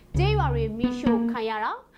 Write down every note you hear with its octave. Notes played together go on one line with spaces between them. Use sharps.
C#2 C#3
B3
A#3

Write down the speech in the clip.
ကျေးရွာတွေမိရှို့ခံရတာ